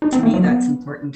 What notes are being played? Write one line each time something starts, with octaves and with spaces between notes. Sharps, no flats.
D#4
C4
A#3
F#3
B3